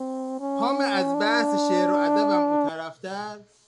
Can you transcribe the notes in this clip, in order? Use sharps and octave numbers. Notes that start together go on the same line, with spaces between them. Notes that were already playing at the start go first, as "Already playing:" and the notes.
Already playing: C4
C#4
D4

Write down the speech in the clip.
پام از بحث شعر و ادبم او طرفتر